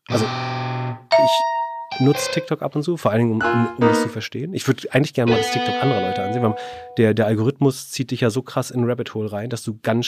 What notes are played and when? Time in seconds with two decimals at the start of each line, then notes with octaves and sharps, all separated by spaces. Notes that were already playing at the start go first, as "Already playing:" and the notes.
0.10 B2 G4
1.12 E5 A#5
1.92 G5
2.15 B4 C5
3.41 F4 G#5 E6 F#6
3.81 A#3 B3 D#4
5.28 A4 B4 F#5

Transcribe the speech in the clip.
Also ich, nutze TikTok ab und zu, vor allen Dingen, um, um, um das zu verstehen. Ich würde eigentlich gerne mal das TikTok anderer Leute ansehen, weil der, der Algorithmus zieht dich ja so krass in Rabbit Hole rein, dass du ganz